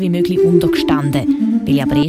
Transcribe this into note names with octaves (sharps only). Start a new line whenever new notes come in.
D4
F4
G4
F4
E4
D4
C#4
D4
D4
C#4
A3
A#3
C#4
D4